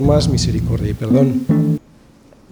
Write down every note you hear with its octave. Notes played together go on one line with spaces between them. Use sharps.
A#1 E2
B3 C4
D#3 E3 A3 D4